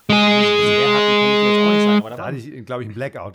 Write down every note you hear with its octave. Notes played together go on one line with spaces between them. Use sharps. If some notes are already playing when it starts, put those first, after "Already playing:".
G#3 G#4